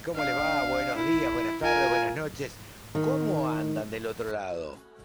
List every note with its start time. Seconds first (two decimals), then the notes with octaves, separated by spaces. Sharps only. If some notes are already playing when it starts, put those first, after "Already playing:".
0.16 D4 F5
0.96 E4
1.63 F4 A#4 G#5
2.95 D#3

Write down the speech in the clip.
¿Cómo les va? Buenos días, buenas tardes, buenas noches. ¿Cómo andan del otro lado?